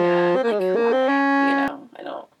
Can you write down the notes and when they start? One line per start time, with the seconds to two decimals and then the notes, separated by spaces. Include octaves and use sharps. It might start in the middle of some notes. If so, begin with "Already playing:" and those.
Already playing: F3
0.36 C4
0.44 A#3
0.52 G#3
0.60 F#3
0.76 A#3
0.92 C4
1.09 C#4